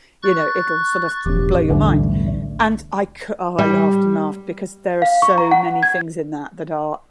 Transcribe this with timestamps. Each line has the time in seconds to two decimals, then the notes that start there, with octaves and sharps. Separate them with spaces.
0.23 C#6 F#6 A6
1.26 E1 E2 A2 C#4 G4
1.70 B1 D3 G3 A3
3.59 G3
5.02 F5
5.22 C#6
5.38 A#5
5.51 F#5
5.83 G#6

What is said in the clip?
you know, it'll sort of blow your mind." And I, oh, I laughed and laughed because there are so many things in that that are